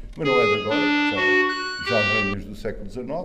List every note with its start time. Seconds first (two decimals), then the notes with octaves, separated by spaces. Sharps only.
0.24 G#4
0.70 D4
1.16 F#4
1.49 F#6
1.86 G4